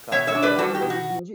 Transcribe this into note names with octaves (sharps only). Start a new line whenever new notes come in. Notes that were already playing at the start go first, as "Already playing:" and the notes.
B2 C#5 E5
C#5 E5
D4
B4 D5
G3 F#4 A4
G4
B2
F#4